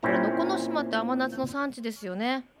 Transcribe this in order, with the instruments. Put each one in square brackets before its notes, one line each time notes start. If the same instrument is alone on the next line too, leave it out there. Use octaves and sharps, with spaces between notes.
[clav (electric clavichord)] A#2 C4 C#4 E4 A#5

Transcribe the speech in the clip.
これのこの島って甘夏の産地ですよね。